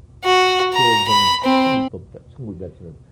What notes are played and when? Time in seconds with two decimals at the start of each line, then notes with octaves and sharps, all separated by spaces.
0.24 F#4
0.74 A#5
1.08 B5
1.44 C4